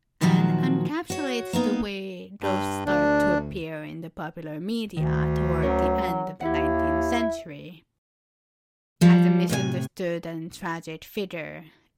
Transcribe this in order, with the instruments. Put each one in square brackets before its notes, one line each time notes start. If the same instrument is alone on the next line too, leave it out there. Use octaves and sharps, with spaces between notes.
[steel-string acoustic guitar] A#2 D#3 F3 F#3 F#4
F#4 C#5
A#3 B3 D#4
[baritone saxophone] G2
[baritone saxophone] D2 [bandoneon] D4
[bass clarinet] D2 [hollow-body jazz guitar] D#3
[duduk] F#3 [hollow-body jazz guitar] C#4 A#4 C#5
[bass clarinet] D#2 [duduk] E4 [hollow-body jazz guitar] G4 F#5
[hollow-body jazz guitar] E5
[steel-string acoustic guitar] F3 G3
A2 C3 C#5 G#5